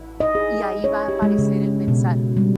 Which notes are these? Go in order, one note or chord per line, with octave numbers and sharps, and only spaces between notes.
D#5
G#4
C#5
G4
G#3
C#3
B2
G3